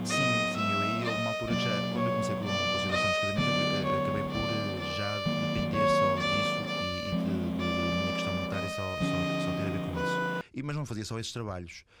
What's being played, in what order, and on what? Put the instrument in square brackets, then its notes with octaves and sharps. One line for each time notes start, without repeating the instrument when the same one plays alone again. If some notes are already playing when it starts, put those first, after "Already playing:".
Already playing: [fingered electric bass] A2 F#3 B3
[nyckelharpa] D#5
E5
D#5
[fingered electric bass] B2 F#3 A#3 [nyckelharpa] D5
[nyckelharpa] C#5
D5
D#5
[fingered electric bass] D3 F#3 B3 [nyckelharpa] D5
[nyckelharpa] C#5
D5
D5
[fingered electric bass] D#3 F#3 A#3
[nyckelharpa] C#5
D5
D5
[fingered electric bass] F3 G#3 C4
[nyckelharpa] D5
D#5
[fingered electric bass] D3 F3 A3 C#4
[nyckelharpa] B4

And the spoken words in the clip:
Sim, sim. Eu aí houve uma altura que já, quando eu comecei com, com a situação dos casamentos, eh, acabei por já depender só disso e, e da minha questão monetária só, só, só ter a ver com isso. E, mas não fazia só esses trabalhos.